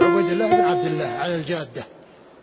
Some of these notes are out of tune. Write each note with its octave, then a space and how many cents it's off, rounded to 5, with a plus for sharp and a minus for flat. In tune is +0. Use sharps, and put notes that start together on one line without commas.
F4 -20
F4 +40